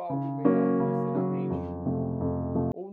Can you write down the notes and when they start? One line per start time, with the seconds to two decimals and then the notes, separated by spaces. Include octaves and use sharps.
0.10 C#3
0.45 F#3 A#3 C#4
0.80 C#3
1.15 F#3 A#3 C#4
1.50 F2
1.86 C3 F3 A3
2.20 F2
2.55 C3 F3 A3